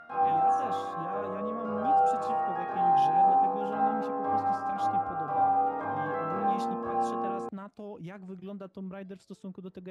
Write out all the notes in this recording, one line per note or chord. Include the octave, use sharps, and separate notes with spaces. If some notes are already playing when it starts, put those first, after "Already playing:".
Already playing: F5
G2 F3 C4 G#5
G5
E5
C#5
G2 F3 C4 E5
C#5
C5
G2 E3 G#3 C#5
G2 E3 G#3 F5
G5
F5
E5
C3 F3 G#3 C#5
A#4
A#4
G#5
C3 F3 G#3 G5
G5
G#5
G5
C#3 E3 G#3 C4
F5
C#3 E3 G#3 C4 E5
G#2 G3 C4
G#2 G3 C4 F5
G#2 E3 G3 C#4 G5
F5
G#4
A#4
G#2 E3 G3 C#4 C5
C5
C#5
E5
A#2 F3 C4
A#2 F3 C4 C#5